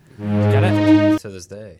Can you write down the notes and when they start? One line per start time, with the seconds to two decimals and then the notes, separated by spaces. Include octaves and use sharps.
0.16 G#2
0.54 D#4